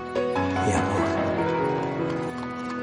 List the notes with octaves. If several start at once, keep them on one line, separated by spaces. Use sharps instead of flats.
B3 C#5
F#2 G#5
F#2 F#5
G#1 F#5
E3 E5
G#1 D#5
E3 A#4
B4
C#3 A#4
C#3
E3 B4